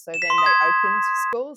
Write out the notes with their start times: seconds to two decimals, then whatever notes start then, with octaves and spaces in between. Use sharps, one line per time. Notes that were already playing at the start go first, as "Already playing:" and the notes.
0.14 E7
0.22 B6
0.30 C6
0.38 D#6
0.46 G#6